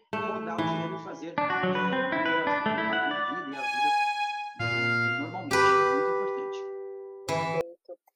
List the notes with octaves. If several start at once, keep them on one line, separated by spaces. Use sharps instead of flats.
A3
E3
D4
F#4
F#3
B4
C4
E4
B4
D4
A3
E4
F#5
D5
G#5
A#2 F5
G4 B4
E3